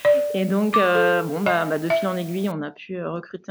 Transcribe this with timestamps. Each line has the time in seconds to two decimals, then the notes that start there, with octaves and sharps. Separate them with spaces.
0.05 D5
0.74 D6
0.95 A4
1.46 D#5
1.90 E5